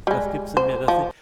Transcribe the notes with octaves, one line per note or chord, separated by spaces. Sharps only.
G3 G#3
C5
F3